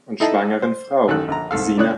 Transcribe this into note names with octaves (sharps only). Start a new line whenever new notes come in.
D#4 E4 A4 D#5 E5 A5
C5
A1 D#3 A4 F#6
A#1 D3 A#5
C2 G#2 A4 F5
C#3 D4 E4 C#5 D#6 F#6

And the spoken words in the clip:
und schwangeren Frau (Sina